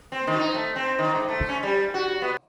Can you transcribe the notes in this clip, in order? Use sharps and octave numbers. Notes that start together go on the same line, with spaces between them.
C4
D#3
D#4
A3
C4
D#3
G#2
A3
C#4
G3
F#4
B3